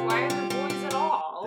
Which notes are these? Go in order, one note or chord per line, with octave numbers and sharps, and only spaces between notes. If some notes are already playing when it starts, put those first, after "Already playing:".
Already playing: C3 F4
G3
G3
G3
G3
G3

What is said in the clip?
Why are there boys at all?